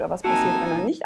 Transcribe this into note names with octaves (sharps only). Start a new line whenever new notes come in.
A#3 C4 D#4 F#4 E5 F#5 G#5 A5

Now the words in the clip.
oder was passiert, wenn er nicht